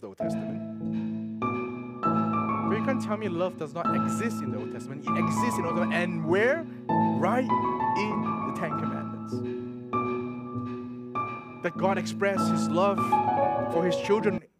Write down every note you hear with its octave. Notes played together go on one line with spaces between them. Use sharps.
A2 E3 E5
A2 E3
B2 D6
A2 E3 E6
D6
C#6
A2 E3 D6
B2
A2 E3 E6
B2
A2 E3 D6
C#6
B5
C#6
A2 E3 D6
B2
A2 E3 A5
B2 B5
C#6
A5
B5
A2 E3 C#6
D6
C#6
D6
A2 E3 E6
B2
B2 D6
B2
B2 D6
A2 E3
A2 E3 E6
B2 D6
G#5
F#5
C#5
D5
B2 C#5
B4
C#5
A5
A2 E3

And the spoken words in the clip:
the Old Testament. But you can't tell me love does not exist in the Old Testament. It exists in the Old Testament. And where? Right in the Ten Commandments. That God expressed his love for his children